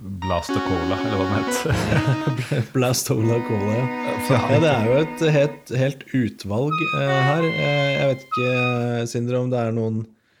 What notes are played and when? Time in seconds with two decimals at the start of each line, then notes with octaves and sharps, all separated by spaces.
0.22 A#5
0.49 C#4 F#4
1.47 B3 B4
1.70 D#2 G#2 F3
1.96 D#4
3.16 B3 D#4
6.71 D#6
7.07 F#4
7.41 C6
8.33 D#6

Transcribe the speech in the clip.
Blastocola, eller hva den het. Blastola Cola, ja. ja. Det er jo et helt, helt utvalg uh, her. Uh, jeg vet ikke, Sindre, om det er noen